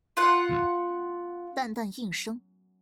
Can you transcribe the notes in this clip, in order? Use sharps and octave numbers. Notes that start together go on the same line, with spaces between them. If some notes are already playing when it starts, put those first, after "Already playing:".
F4 F#5